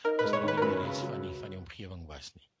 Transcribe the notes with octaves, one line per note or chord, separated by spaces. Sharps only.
D#4 A#4
G#3 B4
C#5
D#3
B4
A#4
F#2 B4
C#3
F#3